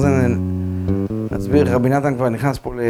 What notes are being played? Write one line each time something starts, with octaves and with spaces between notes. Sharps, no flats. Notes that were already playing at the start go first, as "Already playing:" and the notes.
F#2
G2
A2
G2
F#2